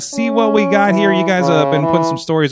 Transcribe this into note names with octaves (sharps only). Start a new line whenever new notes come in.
C#4
E3
C#3
E3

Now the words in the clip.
see what we got here. You guys have been putting some stories